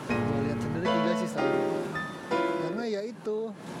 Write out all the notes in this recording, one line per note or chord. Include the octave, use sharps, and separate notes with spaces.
G1 A#2 G#3 A#6 D#7
A3 B4 C#5 F5 F#7
G#3 C#4 D#4 F4 G4
D#6 A6
C#4 E4 F4 B4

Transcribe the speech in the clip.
Gua lihat sendiri tiga sih tau gua. Karena ya itu